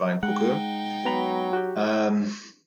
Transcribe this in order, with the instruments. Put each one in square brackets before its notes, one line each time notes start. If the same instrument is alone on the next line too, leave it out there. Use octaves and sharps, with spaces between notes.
[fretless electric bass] G#3 [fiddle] D#4 G5 [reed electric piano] F#5
[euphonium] F#3 [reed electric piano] B3 A#5 B5
[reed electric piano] F#4 G4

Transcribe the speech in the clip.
reingucke. Ähm,